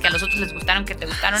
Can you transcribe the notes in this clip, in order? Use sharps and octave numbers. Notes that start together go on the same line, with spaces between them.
G6
D#7
E7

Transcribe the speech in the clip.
que a los otros les gustaron, que te gustaron.